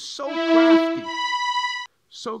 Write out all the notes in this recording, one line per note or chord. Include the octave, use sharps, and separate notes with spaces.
E4
B5